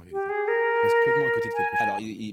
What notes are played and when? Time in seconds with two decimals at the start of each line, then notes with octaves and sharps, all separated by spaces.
0.12 G4
0.29 G#4
0.48 A#4
1.55 G#5
1.72 G#5